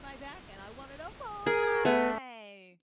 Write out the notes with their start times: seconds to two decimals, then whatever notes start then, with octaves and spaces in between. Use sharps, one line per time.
1.46 G#4 A#4
1.85 A3 B3